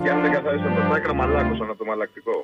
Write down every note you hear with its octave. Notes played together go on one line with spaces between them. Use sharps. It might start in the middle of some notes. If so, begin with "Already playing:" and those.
Already playing: D3 F3 D4 F4
G2 F3 D4 G4
D2 C3 G3 F4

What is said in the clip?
Και αν δεν καθάρισαν τα τσάκρα, μαλάκωσαν από το μαλακτικό.